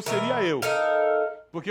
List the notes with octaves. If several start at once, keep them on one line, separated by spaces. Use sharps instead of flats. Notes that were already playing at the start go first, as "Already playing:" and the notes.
B2 E3 A#4
D#4 A4 A#4 F5